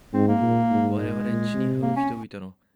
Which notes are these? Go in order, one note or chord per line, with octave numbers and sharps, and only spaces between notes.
G#2 C4
A#3
A#2
G#2
G#3
A#2
C3
A#3
C#4